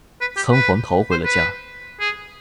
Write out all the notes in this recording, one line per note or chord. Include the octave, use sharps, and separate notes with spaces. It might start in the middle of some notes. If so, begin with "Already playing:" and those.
B4
G4
B4
C5
B4
G#4